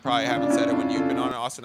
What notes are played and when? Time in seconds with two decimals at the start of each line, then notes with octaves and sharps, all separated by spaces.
0.05 C#3
0.27 D4 F4
0.35 C#3
0.43 D4
0.50 C#4 E4
0.65 F2
0.72 D4 F4
0.95 C#3 F4 A4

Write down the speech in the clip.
Probably haven't said it when you've been on it, Austin.